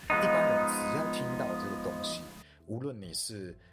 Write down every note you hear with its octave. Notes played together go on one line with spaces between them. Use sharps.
F3 G#3 B3 D#4